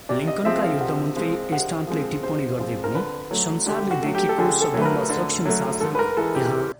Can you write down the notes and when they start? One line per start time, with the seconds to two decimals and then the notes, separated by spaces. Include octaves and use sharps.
0.09 C3 D5
0.27 D#5
0.45 F3 G#3 C4 E5
0.63 F5
0.81 C3 F#5
1.16 F3 G#3 C4
1.52 C3 F#5
1.87 F3 G#3 C4
2.23 C3 C5
2.59 F3 G#3 C4
2.84 A#4
2.95 D3 B4
3.31 F#3 A3
3.66 D3 G4
3.91 F#4
4.02 F#3 A3
4.15 G4
4.29 A4
4.38 D3 G#4
4.62 A4
4.74 F#3 A3
4.82 B4
4.85 A#4
5.10 D3
5.45 F#3 A3
5.81 G#2 A4
5.95 B4
5.99 A#4
6.17 E3 G#3 A4
6.35 G4
6.52 G4